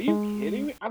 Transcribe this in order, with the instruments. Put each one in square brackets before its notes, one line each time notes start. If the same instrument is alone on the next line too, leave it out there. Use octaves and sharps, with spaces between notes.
[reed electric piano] G#3